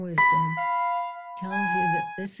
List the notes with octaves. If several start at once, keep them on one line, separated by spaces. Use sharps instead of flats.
B5 B6
F5
G#5